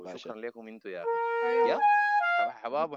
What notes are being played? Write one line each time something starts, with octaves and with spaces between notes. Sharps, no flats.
A#4
G#5
F5